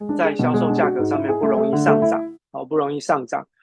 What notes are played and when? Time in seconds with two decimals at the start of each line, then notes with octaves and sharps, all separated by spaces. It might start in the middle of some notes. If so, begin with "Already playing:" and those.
Already playing: G#3
0.09 D4
0.24 G#4
0.39 B2
0.54 G#3
0.69 D4
0.83 F#4
0.99 G#2
1.13 E4
1.28 G#4
1.43 A3
1.57 A3
1.73 D3
1.87 A3
2.02 E4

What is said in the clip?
在销售价格上面不容易上涨，哦，不容易上涨。